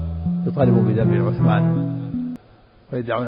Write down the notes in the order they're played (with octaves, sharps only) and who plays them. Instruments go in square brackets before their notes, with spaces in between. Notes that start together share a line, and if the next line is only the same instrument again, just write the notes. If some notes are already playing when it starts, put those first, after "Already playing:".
Already playing: [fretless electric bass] E2
F3
[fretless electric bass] B2 [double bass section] F#3
[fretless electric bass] B2 [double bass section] F3
[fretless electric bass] B2 [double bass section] E3
[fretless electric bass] C#4
B3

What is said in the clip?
يطالبون بدم عثمان ويدعون